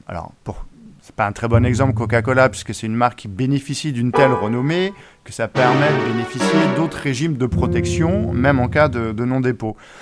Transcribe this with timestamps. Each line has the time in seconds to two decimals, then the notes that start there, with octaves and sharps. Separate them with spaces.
1.53 F2 A2 G#3
4.14 G4 A4 B4 G#5 B5 D6
5.54 A2 C#3 D#4 F#4 G4 A4
5.99 F#4
6.39 F#3 G3 D4 E4 A#4 C#5
7.51 E2 G2 A#2 F3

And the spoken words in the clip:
Alors, pour un très bon exemple Coca-Cola, puisque c'est une marque qui bénéficie d'une telle renommée que ça permet de bénéficier d'autres régimes de protection, même en cas de, non-dépôt.